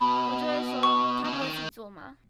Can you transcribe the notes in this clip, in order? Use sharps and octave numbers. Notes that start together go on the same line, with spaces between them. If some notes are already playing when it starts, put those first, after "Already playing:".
Already playing: B2 B5
C#6
B2
C#3
D#3